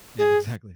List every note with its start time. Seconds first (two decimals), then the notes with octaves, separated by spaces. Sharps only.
0.19 G#4